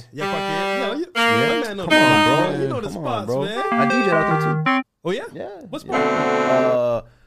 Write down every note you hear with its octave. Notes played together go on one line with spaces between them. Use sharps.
G3
A#3
D#4
G4
A#3
C5
G#3
D#3
C4 C#5 C6
B2 D3 A3 C4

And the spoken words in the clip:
Sunday. Yeah, Parque Lleras. Yeah, you, Yeah, My man know come the on, spots, bro. bro. You know the Come spots, on, bro. man. I DJed out there too. Oh yeah. Yeah. What spot? yeah. Uh,